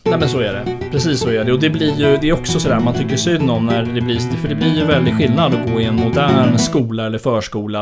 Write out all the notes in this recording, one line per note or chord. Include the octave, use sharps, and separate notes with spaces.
B2 A4
B2 F#4
B2
B2
B2 F#4
B2 G4
B2 A4
B2 G4
A4
A2 G4
A2
E3
A2
B2 A4
B2 E4
B2
B2
E3 F#4
A2 D4
E3 F#4
A2 F#4
E3 G4
E3
E3 A4
A2
B2 G4
B2
B2
B2
E3
A2
E3 B3
E3 D4
E3 C4
A2
A2
E3
B2 D4
B2
B2
B2 F#4
E3 G4
A2 F#4
E3 D4
E3 B3